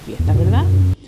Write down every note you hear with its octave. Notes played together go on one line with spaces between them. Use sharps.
E2
G2
B2
F#2